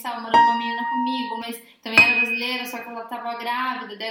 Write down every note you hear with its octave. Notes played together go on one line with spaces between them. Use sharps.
A#5
D#7